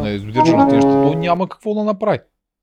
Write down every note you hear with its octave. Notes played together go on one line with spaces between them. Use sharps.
D#4
E3
G#3
C#4
C#3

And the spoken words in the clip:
не издържа на тия неща, той няма какво да направи.